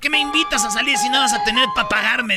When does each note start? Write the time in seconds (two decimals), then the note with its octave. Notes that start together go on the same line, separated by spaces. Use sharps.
0.13 G#4 D6
0.33 D6
0.54 G#4
0.94 G#4 G#5
1.15 G#5
1.35 G#4 B5
1.55 C6
1.75 D#5 D6
1.95 B5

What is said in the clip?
qué me invitas a salir si no vas a tener para pagar? Me